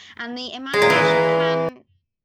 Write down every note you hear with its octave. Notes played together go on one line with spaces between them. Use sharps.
G#3
A#2
E3